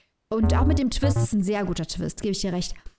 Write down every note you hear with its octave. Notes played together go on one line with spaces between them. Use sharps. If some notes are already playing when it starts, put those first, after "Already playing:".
E2
G2
A#2